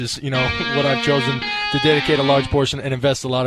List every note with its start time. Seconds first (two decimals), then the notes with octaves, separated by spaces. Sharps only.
0.35 A#3
1.42 G#4
1.92 C3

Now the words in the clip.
is you know what I've chosen to dedicate a large portion and invest a lot